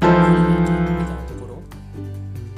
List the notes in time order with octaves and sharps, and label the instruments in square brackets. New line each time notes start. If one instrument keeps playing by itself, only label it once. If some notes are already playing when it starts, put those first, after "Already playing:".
[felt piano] E3 F3 D#4 F4 A4 C5